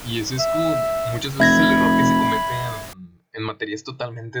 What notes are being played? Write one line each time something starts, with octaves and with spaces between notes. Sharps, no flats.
E5
F1 E5 B5 G#6 A#6